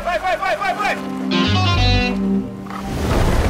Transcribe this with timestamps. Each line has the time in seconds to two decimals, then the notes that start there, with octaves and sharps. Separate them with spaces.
1.32 F3
1.44 G#3
1.55 F#4
1.66 F4
1.77 B3